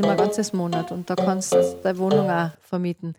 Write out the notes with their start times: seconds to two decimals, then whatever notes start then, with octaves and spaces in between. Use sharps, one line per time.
0.03 E3
0.18 G#3
0.73 F4
1.18 F#3
1.52 F2
2.11 D3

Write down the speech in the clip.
immer ein ganzes Monat und da kannst du deine Wohnung auch vermieten.